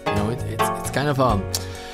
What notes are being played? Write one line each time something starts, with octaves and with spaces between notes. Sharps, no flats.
D#3 G#4 A5
F3 A3 G4 A4 C#5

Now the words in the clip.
You know, it, it's it's kind of a um,